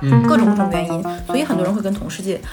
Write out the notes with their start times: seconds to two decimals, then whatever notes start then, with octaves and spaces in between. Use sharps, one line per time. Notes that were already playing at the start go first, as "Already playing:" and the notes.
0.12 A#3
0.24 A#3
0.36 A3
0.47 G#3
0.60 G3
0.74 F3
0.90 E3
1.05 F3
1.29 F3
1.52 E3